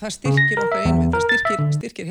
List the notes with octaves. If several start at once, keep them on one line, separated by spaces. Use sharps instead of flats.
C#3
A#6
A#4
E5
E2
A#4
A6
E5
D3